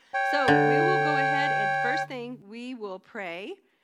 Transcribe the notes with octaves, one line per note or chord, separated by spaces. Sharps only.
C#5 G5
D3